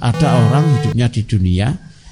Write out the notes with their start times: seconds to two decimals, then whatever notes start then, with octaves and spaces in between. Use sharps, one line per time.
0.14 E3
0.35 D3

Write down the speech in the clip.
Ada orang hidupnya di dunia,